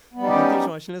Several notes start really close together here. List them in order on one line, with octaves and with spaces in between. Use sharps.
B3 G3 D#4 G4 C#4